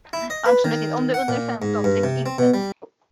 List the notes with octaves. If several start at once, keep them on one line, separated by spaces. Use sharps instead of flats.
E4
D#5
B4
D#3
F#5
A#2
G#2
G2
C3
C4
B2
G3